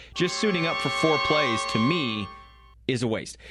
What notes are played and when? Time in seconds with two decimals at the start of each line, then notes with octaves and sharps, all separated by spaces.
0.16 A3 G4 C#5 C6 C#6